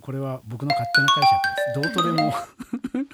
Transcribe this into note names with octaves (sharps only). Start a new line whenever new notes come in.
F5
F#6
C#6
G5
G6
D5
G6
D#6
F5